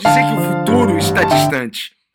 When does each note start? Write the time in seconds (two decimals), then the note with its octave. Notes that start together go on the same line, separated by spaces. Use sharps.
0.05 D3 F5 A5
0.37 F3
0.68 G2
0.99 A1
1.23 A5
1.31 D3 E5 G5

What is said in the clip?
dizer que o futuro está distante.